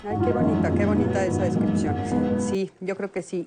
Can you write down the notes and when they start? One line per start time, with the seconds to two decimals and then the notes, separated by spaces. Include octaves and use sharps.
0.10 G#2 F#3 F#4
0.20 F4
0.30 D#4
0.39 F#2 D#3 G#3 C#4
0.68 A#2 G#3
0.96 A#2 F#3 B3
1.26 G#2 D#3 F#3
1.54 F#2 D#3 G#3 A#3
1.82 G#2 F#3
2.10 B2 G#3 B3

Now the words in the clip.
Ay, qué bonita, qué bonita esa descripción. Sí, yo creo que sí.